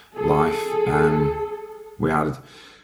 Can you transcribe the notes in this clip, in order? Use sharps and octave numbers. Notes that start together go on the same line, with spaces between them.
G#4 A4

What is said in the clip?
life, um, we had,